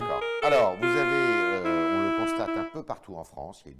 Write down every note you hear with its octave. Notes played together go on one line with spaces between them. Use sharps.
G#4
A#4
A4
F4
E4
E4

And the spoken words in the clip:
D'accord. Alors, vous avez, euh, on le constate un peu partout en France, il y a